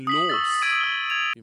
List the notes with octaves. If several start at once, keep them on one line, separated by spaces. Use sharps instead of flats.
D#6 B6 F#7
C#6 E6 A6
D#6 G#6 D7 D#7
E6 G7
G#6 F7